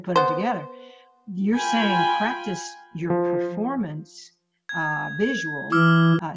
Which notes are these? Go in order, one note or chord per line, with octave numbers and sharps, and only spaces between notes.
B3 C5
F4 G5 G#5 B5
F3
G#6
E3 D6 E6 F6